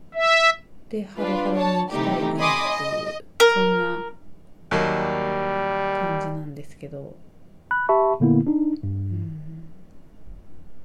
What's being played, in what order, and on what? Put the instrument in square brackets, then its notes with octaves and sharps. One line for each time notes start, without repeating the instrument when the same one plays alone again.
[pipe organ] E5
[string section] D4 F4 B4
C#5 A5
C3 E3 A3 D#4 G4
D#5 G#5 B5 C6 D6 D#6
D#5
[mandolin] A#4
[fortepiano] D#2 F#3 A#3 [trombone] G3
[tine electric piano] B5 F#6
G4 E5 A5 B5 C#6
A#2 D3 A#3 B3 E4
D4 D#4
G2